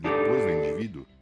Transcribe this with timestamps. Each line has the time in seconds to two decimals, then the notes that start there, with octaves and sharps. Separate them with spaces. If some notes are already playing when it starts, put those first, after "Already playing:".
0.04 D4 D#4 G4 A4